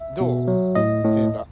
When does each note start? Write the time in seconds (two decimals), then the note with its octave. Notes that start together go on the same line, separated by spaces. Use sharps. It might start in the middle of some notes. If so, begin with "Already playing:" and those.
Already playing: E5
0.20 B2
0.48 F#3
0.75 A2 D#5
1.04 A2